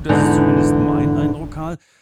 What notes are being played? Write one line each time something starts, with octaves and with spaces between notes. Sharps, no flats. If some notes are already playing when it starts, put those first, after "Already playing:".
E2 G#2 D3 E3 D4 D#4